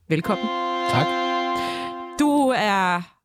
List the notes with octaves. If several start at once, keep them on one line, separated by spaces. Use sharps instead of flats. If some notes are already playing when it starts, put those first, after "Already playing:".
C4 F4